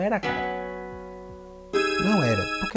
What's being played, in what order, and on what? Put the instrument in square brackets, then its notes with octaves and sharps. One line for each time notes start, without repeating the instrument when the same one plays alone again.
[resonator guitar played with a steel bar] F#3 B3 C#4
[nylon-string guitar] D#4 G4 G#4 [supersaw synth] E6 G#6 D#7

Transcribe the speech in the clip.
era caro. Não era, porque